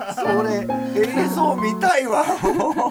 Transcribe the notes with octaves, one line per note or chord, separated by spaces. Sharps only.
A#2 D5
C4 G#5
F#3 A5
G#5
A3 C6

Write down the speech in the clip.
それ映像見たいわ。